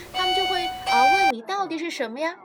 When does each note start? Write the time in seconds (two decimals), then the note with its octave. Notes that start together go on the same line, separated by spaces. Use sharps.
0.15 F#5
0.86 G5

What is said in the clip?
他们就会啊问你到底是什么呀？